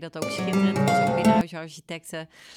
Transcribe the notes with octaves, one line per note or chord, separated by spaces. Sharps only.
D5
F#3
G3
C#3
F5
D2
A3